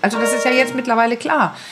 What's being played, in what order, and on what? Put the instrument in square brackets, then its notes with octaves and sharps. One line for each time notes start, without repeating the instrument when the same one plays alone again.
[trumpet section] A#4 [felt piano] D5 D#5 C#6
[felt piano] B3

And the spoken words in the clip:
Also das ist ja jetzt mittlerweile klar,